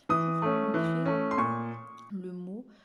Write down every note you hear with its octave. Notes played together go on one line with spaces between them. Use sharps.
E3 D#6
A3 C#4
E3
A3 C#4
C6
A#2 C#6